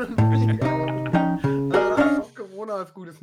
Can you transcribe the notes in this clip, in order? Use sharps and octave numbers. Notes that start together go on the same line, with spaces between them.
A2
C3 D#4
F3 C#4 D#4 G5
C#3
F#4 G#4 A#4 D5 D#5
C#4 D4 C#5 D#5 F5